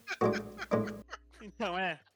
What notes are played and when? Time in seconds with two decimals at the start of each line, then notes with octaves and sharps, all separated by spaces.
0.21 A2 G#3 D4 F#4
0.71 A2 G#3 D4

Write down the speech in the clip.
Então, é.